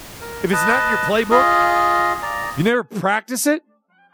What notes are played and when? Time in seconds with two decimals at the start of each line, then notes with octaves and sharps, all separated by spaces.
0.21 A#4
0.52 B4 D#5 A5
1.31 F4 G#4 D#5
2.23 D5 A#5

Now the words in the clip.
If it's not in your playbook, you never practice it.